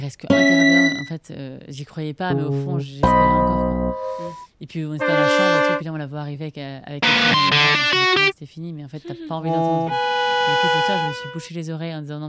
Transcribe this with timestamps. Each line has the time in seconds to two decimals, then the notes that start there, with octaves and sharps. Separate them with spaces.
0.30 C#4 E5 B6
2.30 C#3
3.03 B1 C5 D#5 B5
5.01 D4 C5
7.03 A#3 B4
7.31 F#2 C6
7.52 D3
7.75 D4
7.92 F#4
8.17 G4
9.40 E3
9.90 B4 G#5